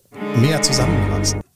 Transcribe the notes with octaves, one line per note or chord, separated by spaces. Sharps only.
D3 G#3 D#4
G1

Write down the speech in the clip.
mehr zusammengewachsen.